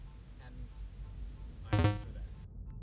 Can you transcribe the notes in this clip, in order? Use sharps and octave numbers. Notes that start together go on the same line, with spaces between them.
G#2
E2
G#2